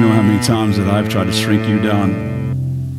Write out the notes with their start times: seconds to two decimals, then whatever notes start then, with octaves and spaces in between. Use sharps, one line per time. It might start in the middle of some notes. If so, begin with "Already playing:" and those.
Already playing: B2
0.51 A2